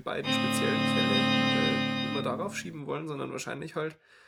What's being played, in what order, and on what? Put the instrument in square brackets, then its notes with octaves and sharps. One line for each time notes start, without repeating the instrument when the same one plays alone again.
[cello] A2 D3 [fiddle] C4 D#6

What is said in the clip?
beiden speziellen Fälle Mhm. äh, immer darauf schieben wollen, sondern wahrscheinlich halt,